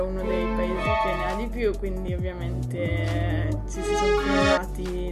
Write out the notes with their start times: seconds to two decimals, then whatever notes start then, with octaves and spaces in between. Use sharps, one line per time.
0.21 A3 A4 C5
0.76 D#5 E5 A5 C#6
2.39 B2
2.78 G#2 D4 D#4
3.74 E4 G#4
4.17 C#4 D#5 G#5 C#6 F6 A6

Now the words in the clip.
uno dei paesi che ne ha di più, quindi ovviamente eh, ci si sono fiondati